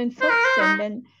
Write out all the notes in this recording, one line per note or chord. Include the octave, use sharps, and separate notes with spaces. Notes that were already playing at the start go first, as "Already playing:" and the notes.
C5
A#4
C5
D#4